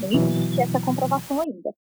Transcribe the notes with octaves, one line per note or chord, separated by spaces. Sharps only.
B2 E3 F#3